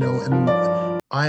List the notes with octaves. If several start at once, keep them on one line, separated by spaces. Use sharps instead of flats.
G2 A#4
F3
D5